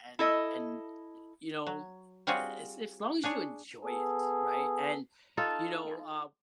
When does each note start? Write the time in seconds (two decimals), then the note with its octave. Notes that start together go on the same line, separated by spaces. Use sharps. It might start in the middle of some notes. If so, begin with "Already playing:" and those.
0.19 E4 A4 D#5
1.67 F#3
2.27 G3 C4 F4 F#4 G#4 C#5
3.23 D4 G#4 C#5
3.84 B3 G#4 A4
5.37 D#4 F4 A4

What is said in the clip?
and and you know as, as long as you enjoy it right? And you know Yeah. uh